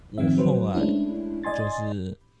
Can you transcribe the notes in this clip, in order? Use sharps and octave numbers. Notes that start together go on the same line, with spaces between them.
A2 D#3 F3 C4 E5
F#3 B4 C5
G#3 A3 C#4 D4 E4
D5 D#5 G#5 C6 A6